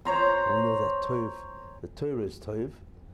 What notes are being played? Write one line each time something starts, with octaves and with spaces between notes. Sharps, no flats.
C5 C#5 A#5 C6